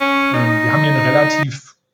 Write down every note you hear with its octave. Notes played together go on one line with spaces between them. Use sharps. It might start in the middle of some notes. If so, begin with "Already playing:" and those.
Already playing: C#4
D#4